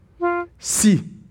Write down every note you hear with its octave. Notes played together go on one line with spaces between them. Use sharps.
F4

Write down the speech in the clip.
Si